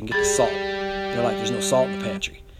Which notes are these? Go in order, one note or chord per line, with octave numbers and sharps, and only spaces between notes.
G3 G4 G#4 B5 A6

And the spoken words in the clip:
and get the salt." They're like, "There's no salt in the pantry."